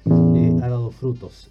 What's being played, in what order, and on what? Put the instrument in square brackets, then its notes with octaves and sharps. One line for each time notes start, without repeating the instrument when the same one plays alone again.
[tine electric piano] A1 E2